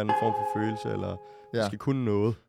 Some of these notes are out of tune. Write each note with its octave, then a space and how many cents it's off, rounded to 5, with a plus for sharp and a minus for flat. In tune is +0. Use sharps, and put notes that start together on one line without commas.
G#4 +0 C5 -10 G#5 +45